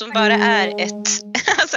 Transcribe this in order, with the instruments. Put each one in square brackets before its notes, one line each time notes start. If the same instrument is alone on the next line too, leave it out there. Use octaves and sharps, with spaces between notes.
[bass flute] G#3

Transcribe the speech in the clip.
hon bara är ett alltså